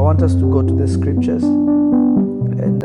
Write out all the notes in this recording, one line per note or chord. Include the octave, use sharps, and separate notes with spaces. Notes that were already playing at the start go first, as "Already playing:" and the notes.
Already playing: F#2
C4
G4
E4
F#3
B3
D4
D4
B3
G3
B2
G3